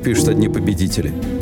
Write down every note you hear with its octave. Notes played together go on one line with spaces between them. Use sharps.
A#2 D#3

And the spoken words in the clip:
пишут одни победители,